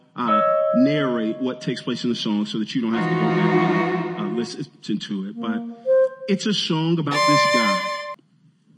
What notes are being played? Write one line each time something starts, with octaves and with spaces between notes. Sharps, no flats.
C#5 D#5 E6
E3 F3 G#3 D#4 F4 F#4
A#3
C5
D5 C6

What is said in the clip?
uh, narrate what takes place in the song so that you don't have to go back and uh, listen to it. But it's a song about this guy.